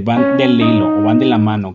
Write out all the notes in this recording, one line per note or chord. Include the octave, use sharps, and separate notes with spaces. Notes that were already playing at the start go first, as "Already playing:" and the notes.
C#4
D#4